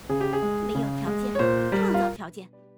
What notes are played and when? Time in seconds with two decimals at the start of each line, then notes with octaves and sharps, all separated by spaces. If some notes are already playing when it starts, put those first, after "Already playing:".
0.09 C#3 G#4
0.21 G4
0.33 G#4
0.42 G#3
0.75 C#3
1.07 G#3
1.35 C#5
1.39 A#2 C5
1.72 G3 A#4
1.94 F4